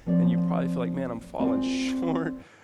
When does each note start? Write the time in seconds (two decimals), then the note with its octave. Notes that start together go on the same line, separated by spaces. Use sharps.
0.06 F3 C4 C#5 D5
1.40 C4 F4 G#4 D5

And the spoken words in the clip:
and you probably feel like, man, I'm falling short.